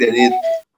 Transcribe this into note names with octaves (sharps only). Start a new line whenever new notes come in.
G5
F#5
E5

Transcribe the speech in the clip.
یعنی